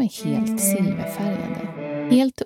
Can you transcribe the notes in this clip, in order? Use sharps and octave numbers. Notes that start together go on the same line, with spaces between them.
A3
G3
E3
D3